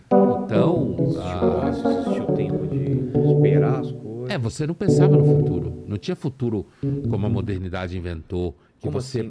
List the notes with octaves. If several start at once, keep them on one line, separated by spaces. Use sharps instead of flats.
G3 B3
E3 G3
B2
C#3 E3
F#3 A#3
A#3 C#4
A#3 C#4
G3 B3
D3 F#3
D3 F#3
C#3
C#3
B2
B2 D3
B2 D3
C#3
A#2
A#2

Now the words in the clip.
Então, Existiu ah, ócio, existiu tempo de esperar as coisas. é, você não pensava no futuro. Não tinha futuro como a modernidade inventou, que Como você assim?